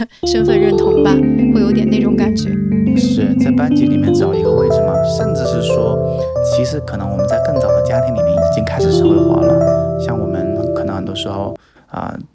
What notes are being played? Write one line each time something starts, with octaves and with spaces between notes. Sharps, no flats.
D2 F4
D3
G4
D3 F4
G4
D2 A4
D2 A4
D4
D3 C4
D3 A3
D2 B3
D2 B3
D3 A3
D3 C4
B3
D2
G2 A3
D3
G3
D3
G2 A3
G2 C4
B3
D3
D3 C4
G2 B3
C4
G2
D3 D4
D4
D3
D4
G2 F4
E3 G4
E2 A4
B4
C3
B4
E2 E5
E3
E5
E2
C3 E5
E2
D5
E3
E2 C5
C3
E2
E2 C5
B2 D5
B2 D5
E2
E2
B2
B2 D5
E2 E5
D5
E2 C5
B2 D5
B2
E5
E2
E3 D5
F2 E5
D5
C3
F2
E3 G4
F4
F2 E4
C3 D5
F2
D5
E3
E5
F2 D5